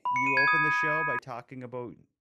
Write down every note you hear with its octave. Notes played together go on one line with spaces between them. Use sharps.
B5
C#7
D#7
G#6
D#6